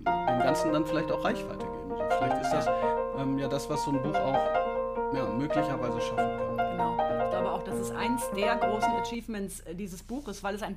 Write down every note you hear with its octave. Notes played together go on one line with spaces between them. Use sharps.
F3 F5 A#5
D#5 G5
F3 F5
A#4 D#5
D#5
D#3 C5
C5
D#3
C5
G3
A#3
A#3
D#5
C5 F5
C3 F5
D#5 G5
F5
A#2 D#5 G5
C5 F5
A#3 A#4 D#5
C5
A#3
A#3
A#3 A#4
C5
G3
C5 F5
A#3 D#5 G5
D#5
C5 F5
A#3
C5
A#3 A#4
C5
A#3
D#5
D#3 C5 F5
C5
A#3
C5
A#2 C5 F5
C5
A#2
C5 F5
A#2 F5 A#5
D#5 G5
A#2 D#5
C5 F5
D#5
A#3 C5
A#2
A#3 A#4
C5
G3
A#4 D#5
A#2 C5 F5
F5 A#5
A#3